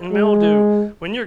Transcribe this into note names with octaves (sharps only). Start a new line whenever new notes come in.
G#3